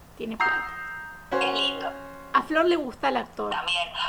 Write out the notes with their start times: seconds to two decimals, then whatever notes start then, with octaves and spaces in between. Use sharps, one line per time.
0.40 A#5 D#6 E6 G6 C7
1.31 C#4 F#4 C5